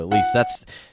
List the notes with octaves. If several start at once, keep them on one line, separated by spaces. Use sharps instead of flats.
F#5